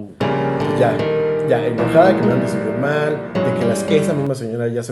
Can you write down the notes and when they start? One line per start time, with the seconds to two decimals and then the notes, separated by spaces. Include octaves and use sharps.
0.20 A#1 A#2 C#3 G3 A#3
0.60 D3
0.99 D#3
1.78 C2 A#2 E3 F3 A#3 D#4
2.05 G#3
2.23 G#3
2.30 G3
3.35 G2 E3 F#3 G#3 C#4
3.61 G3
3.88 G3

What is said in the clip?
uh. Entonces ya, ya enojada que me han recibido mal, de que las, esa misma señora ya se